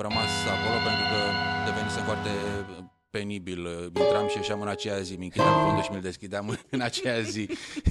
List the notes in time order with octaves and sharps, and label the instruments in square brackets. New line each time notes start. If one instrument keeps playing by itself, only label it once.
[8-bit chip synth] E2 G2 [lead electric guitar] F5 [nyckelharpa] F#5 B5
[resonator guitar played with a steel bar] G#4 D5
D#3 D4 E4 C5